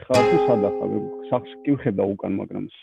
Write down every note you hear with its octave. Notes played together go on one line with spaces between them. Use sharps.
C4 G#4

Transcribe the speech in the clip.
ხარ თუ სად ახარ? სახს კი ვხედა უკან, მაგრამ